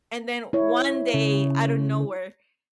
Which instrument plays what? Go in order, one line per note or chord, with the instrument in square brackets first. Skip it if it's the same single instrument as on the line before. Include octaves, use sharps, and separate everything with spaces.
[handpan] E4 C#5
[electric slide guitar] C#3